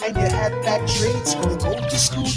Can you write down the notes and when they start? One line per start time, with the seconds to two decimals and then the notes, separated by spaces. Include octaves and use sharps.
0.15 B2 F#4
0.33 A#4
0.52 B4
0.71 A#4
0.89 B2 A#4
1.06 B4
1.14 A#4
1.26 D3
1.39 F3 B4
1.48 D#3
1.57 D3
1.64 B2 D5
1.82 D5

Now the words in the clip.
and you had bad traits, you go to school